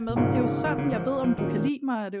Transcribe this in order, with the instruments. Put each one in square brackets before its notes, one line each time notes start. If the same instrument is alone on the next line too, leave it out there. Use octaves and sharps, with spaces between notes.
[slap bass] B2
[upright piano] G#1 G#2 F3 A#3 [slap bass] C#3
[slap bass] D#3
C#3
F3
F3
[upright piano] A#2 F#3 C#4 F#4 [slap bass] D#3